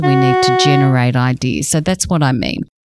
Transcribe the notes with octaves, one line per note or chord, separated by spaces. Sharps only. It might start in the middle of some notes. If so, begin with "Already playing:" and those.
F#4